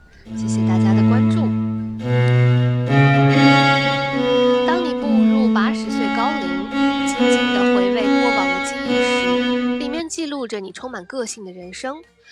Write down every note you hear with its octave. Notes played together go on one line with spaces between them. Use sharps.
A2
B2
C#3
C#4
B3
A3
C#4
C#4
B3
C#4
B3